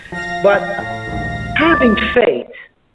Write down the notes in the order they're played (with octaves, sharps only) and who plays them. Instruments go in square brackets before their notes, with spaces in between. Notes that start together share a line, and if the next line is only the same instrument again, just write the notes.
[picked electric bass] F3 [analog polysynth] F5 A#6
[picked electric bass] A2
A#1 D#2 G#2
[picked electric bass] G1 C#2 F3 [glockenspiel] D6 A6